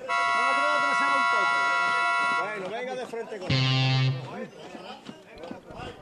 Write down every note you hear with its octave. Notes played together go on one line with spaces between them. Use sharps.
F5 B5 C#6 E6
C3